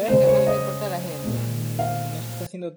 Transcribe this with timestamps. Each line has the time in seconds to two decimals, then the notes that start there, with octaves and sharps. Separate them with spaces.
0.08 C#3 G#3 C5
0.27 C#5
0.47 D#5
1.22 A#2 G#3
1.79 F5